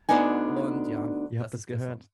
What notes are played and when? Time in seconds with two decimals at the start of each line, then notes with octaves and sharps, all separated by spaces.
0.09 D2 B2 B3 D4 D#4 G#5